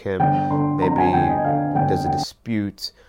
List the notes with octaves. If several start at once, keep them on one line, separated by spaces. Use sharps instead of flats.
G1 G5
D3 C6
F2 A#5
G#5
G1 G5
D#5
D3 F5
G1 G5
D3 G5